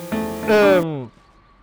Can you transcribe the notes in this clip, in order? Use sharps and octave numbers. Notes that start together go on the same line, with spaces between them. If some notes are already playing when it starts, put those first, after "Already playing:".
Already playing: E3 F3
E2 A3
D3 A3
D4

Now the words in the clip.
hum,